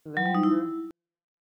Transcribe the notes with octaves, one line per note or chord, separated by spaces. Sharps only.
F#3
G3
D#4
E4